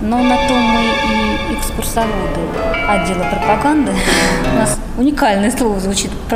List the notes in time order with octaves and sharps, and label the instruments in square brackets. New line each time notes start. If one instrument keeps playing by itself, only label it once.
[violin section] C#5 A5 C#6 D6
[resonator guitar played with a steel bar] C#3 G#3 D5
A3 C#4 E5
[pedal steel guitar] E4 F5
[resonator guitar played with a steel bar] F5 G#5
[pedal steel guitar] D3 A5 [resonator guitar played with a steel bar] A4 B4 D5
[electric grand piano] F#3 G3 B3
[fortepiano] E3 G3 F#4 [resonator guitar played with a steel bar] F#3 C4 E4 [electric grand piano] B3
[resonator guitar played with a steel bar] C3 A3 [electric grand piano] D#5 F#5